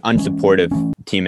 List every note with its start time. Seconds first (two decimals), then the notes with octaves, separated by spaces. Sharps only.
0.15 E3 G#3 C#4
0.71 E3 A3 C#4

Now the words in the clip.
unsupportive team